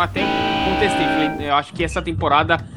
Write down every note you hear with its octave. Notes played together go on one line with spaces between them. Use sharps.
A1 C#4 D#4 B4 G5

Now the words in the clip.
Até contestei, falei, eu acho que essa temporada